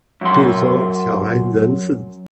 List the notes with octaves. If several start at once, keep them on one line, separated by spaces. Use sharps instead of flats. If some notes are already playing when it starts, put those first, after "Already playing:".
F#2 C6